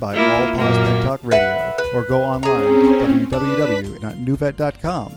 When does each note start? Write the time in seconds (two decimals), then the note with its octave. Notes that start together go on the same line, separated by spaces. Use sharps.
0.13 A#3 E4 F4
0.58 F#2 A#2 A#3
1.31 B4 E5 F#5
1.78 B4
2.43 C4 C#4 G#4 A#5
3.33 D4 B4 B6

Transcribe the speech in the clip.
by All Paws Pet Talk Radio. Or go online to www.nuvet.com.